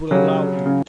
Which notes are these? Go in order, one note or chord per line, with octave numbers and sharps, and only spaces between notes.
C#3 F#3 C#4 G4
C#3